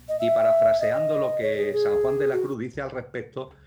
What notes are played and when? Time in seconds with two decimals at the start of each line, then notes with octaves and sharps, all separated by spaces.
0.09 D#5
0.19 E5
0.80 D#5
1.42 C#5
1.57 G#4
1.73 G#4
2.33 F#4